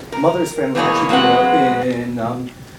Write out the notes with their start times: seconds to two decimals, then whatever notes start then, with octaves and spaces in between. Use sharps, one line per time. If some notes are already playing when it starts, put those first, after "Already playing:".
0.12 A#4
0.75 E3 G#3 A#3 B3 G#4 C#5
1.09 F#3 G#3 C4 B4 F#5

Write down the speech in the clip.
mother's family actually grew up in um,